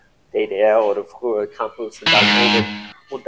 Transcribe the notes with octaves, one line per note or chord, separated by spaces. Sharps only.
E3
A#2
G#2